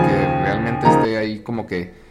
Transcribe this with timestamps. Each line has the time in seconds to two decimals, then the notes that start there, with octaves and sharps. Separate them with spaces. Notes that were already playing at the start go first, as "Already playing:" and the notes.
Already playing: D#2 C#3 F3 G#5
0.85 C#3 F3 A#3 D#4 A#5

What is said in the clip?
que realmente esté ahí como que